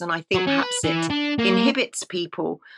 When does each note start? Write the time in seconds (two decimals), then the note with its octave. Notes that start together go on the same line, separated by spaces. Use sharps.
0.34 F#3
0.47 C#4
0.61 B4
0.84 E3
1.10 D4
1.39 A#3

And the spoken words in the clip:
And I think perhaps it inhibits people